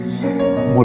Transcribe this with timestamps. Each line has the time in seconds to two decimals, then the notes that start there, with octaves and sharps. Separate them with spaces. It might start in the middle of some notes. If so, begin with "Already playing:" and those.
Already playing: B2 F#3 A#3
0.23 C#4 A#4
0.39 C#5
0.56 B2 D#5